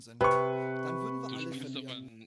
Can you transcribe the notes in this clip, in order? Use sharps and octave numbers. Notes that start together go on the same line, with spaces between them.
C3 B4 C#6